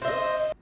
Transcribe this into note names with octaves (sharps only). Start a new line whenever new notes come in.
C5 D#5 E5